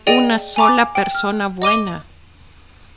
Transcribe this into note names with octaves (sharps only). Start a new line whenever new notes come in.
G#4 D5 D#5 G5 D#7
G#5 A#5 D6
G5
F6
D#5 D6 D#7 G7